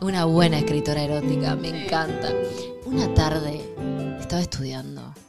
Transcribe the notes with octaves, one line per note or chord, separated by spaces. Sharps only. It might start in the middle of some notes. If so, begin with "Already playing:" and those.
G4
E3 A3 C4 B4
A4
G4
A4
A4
D3 F#3 C4 B4
C5
G4
F#4
A2 F#3 B3 G4
B4
B4
A2 E3 A3 C4 A4
D3 G3 C4 G4
E5
C5